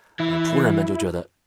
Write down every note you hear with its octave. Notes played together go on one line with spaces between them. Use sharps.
E3 E4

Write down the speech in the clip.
呃，仆人们就觉得